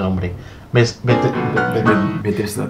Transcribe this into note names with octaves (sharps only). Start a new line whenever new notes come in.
F3 A#3 C4 D4 G#4
F2 B2 D3
B1 B3 F#5 F6 F#6
A2 D#4 D#5 C#6 E6 F#6